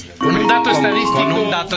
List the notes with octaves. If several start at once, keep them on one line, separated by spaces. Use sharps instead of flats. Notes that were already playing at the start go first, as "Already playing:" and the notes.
C4 E4 G#4 C#6
A#5
C4 E4 G#4 G#5
C#6
C6
C#4 G4 E5